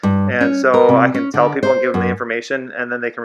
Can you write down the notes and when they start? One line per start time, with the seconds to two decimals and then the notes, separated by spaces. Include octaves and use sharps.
0.03 G2
0.41 C#4
0.74 A#4
0.89 C3
1.14 C#4
1.34 D3
1.63 C5
1.94 F#2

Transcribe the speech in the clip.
And so I can tell people and give them the information and then they can